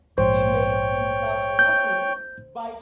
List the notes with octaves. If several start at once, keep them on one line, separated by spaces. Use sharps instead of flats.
A#1 G#2 F3 C5 C#5 G5
G6